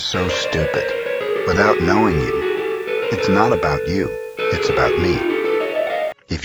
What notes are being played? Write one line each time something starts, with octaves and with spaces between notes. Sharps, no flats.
A#4 C5
C5 D5
C5 D5
B4 C#5
A#4 C5
A#4 C5
B4 C#5
G#4 A#4
G4 A4
G4 A4
F#4 G#4
F4 G4
F#4 G#4
G4 A4
G4 A4
F#4 G#4
G4 A4
A4 B4
A#4 C5
A4 B4
A4 B4
G#4 A#4
G#4
G4 A4
F#4 G#4
F4 G4
D#4 F4
G4 A4
A4 B4
C#5 D#5
D5 E5
F#5
D#5 F5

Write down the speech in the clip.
so stupid, without knowing you, it's not about you, it's about me. If